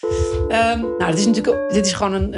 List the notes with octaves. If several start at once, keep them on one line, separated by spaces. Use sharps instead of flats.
F4 A4 B4
D4
F4 A4 B4
D4
C#5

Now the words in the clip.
Um, nou, dit is natuurlijk dit is gewoon een.